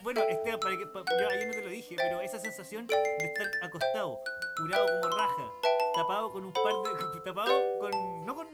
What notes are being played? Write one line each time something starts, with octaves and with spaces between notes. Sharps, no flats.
A4 E5 G5
E6
B4 F#5 F#6
G6
A6
C7
C7
C5 E5 G5 A6
B6
A4 D5 G5 D7
C7
C7
A6
G6
A6
C5 E5 G5 G6
F#6
F#6
E6
B4 E5 G5 F#6
F#6
E6
C6
B5
B4 E5 G5 A5
A5
B5
A4 C5 F#5 B5
C6
E6
E6
G4 B4 D5 F#5 G6
A5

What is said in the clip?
bueno, Esteban, para que, pa- yo ayer no te lo dije, pero esa sensación de estar acostado, curado como raja, tapado con un par de. tapado con. no con,